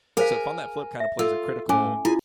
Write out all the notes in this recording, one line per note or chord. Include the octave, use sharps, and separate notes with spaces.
G#4 A#4 C5 F5 G#5
E5
F4 A4 E6
A2 C#4 G#5 D6
E4 F4 G#4